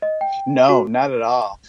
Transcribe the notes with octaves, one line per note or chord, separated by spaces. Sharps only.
D#5
G5
F#4